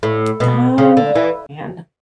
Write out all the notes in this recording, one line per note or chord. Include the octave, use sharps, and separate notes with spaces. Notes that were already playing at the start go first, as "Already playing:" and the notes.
A2
B2
C#3
D3
E3